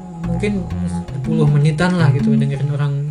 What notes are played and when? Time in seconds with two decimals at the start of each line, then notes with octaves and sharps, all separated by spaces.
0.24 B1
0.46 D#1
0.70 F2
1.08 C3
1.24 A3
1.47 G3
1.61 C2
1.80 D#4
1.99 B2
2.19 A3
2.37 C#3
2.54 C3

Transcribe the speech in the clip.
mungkin 10 menitan lah gitu dengerin orang